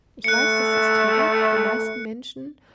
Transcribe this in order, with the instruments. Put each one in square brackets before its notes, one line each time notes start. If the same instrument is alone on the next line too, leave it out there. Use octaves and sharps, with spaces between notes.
[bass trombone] A3 [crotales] F#6 C#7